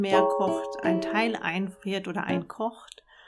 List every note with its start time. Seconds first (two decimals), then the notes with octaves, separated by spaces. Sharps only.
0.11 E4 G4 G#4 C#5 G5 A#5 C#6
0.47 E4 G4
0.84 E4 G4
2.29 C#4 F4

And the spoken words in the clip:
mehr kocht, ein Teil einfriert oder einkocht